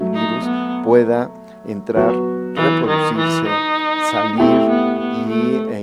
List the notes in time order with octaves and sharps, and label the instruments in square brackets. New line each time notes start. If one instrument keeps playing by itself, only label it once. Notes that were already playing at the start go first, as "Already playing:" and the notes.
Already playing: [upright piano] F#3 A3
[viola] D#4
B3
[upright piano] F#3 B3 F#4
[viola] E3
D#3
E3
D#4
[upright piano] A3 E4 G4 [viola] C4
[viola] B3
B3
A3